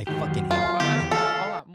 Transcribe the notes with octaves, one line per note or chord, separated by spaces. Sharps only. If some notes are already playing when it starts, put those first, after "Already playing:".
G#2 D#3 G4
F#2
F4
D3 B3 E4 G4
E3
A4 F5